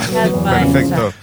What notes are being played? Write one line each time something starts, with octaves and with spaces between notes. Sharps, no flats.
F#3 B3
E2
C#3 F3